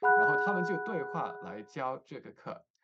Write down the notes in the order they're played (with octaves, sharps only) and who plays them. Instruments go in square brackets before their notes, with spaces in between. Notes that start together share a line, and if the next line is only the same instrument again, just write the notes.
[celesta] G#4 F#5 B5 F#6